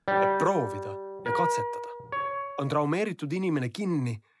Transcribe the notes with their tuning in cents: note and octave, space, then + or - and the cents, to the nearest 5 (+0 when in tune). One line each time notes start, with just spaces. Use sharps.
G3 -10
A#4 +40
C#5 +10